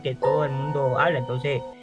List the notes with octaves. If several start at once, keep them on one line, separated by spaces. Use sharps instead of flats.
B4 C5 A5 A#5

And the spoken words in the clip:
que todo el mundo habla. Entonces,